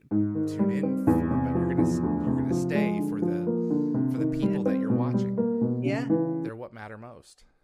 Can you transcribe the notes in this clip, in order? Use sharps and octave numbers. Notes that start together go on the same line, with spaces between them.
G#2
D#3
G3
C4
E2
C3
F3
E2
D2
C3
F3
G#3
D3
F3
A#3
D3
C3
D#3
G3
C4
B2
G3
A#3
B2
C#3
E3